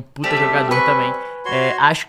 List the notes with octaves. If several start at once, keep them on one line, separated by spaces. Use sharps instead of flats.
G3 A3 C4 G4 E5
B4 G#5 C#6
F#4 C#5 C6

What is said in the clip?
puta jogador também. É, acho